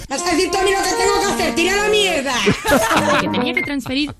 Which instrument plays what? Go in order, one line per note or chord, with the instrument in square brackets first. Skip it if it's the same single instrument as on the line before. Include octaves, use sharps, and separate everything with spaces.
[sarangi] F4
F4
A#4
A#3
F#3
[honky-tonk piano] E5
G#2
D4
G#2
B3
C7